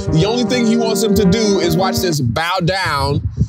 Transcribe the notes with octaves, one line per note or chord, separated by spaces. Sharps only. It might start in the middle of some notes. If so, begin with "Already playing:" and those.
Already playing: G3 A#4
D#3
D#3
G3
G3
A#3
G4
G3
D#4
A#3
A#3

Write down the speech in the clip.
The only thing he wants him to do is watch this bow down